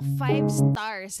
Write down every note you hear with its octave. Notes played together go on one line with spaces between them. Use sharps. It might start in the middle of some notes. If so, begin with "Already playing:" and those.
C#3
G#3 D#4 G#4
C#3